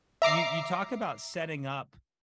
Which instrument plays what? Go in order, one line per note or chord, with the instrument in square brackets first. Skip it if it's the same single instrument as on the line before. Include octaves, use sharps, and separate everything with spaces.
[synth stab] E5 A#5 D6 C7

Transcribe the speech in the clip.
you you talk about setting up